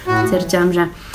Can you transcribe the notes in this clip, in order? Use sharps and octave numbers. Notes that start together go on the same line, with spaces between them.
A2 F#4
E3